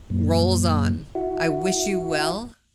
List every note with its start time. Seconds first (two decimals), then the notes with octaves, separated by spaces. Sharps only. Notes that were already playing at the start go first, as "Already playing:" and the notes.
0.10 F#2 A#2
1.15 E4 F#4